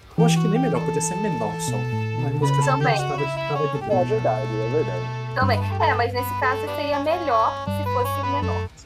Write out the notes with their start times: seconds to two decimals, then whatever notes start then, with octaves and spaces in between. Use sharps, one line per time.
0.18 E3 G4 G5
0.36 F#4 F#5
0.55 G4 G5
0.74 A4 A5
1.68 B2
1.92 A2
2.18 B2
2.43 C#3 B4 B5
2.62 A4 A5
2.80 G4 G5
2.99 F#4 F#5
3.18 E4 E5
3.36 E4 E5
3.55 C#4 C#5
3.74 A4
3.81 G4
3.90 B2 A3 A4
5.38 A4
5.42 G2 B3 B4
5.56 B4
5.60 A3 A4
5.71 G4
5.79 A3 A4
6.17 B3 B4
6.42 A3 A4
6.67 G3 B3 D4
6.93 C#4
7.09 C#4
7.30 C#4
7.66 G2 D4
7.85 B3 B4
8.05 C#4 C#5
8.23 B3 B4
8.42 F#2 A3 A4